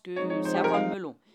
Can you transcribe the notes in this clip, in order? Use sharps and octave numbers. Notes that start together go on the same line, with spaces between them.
F3 G#3 C4 D#4 C#5
C#5
C5
G4
A#4
F5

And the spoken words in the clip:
que c'est avoir le melon.